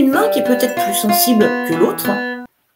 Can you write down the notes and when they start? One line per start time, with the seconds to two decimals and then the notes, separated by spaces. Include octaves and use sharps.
0.13 G3
0.45 B3
0.77 F4
1.09 F4
1.41 B3
1.72 E3
2.05 B3